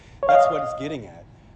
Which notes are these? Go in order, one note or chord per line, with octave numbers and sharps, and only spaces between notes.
C#5
F5
D#5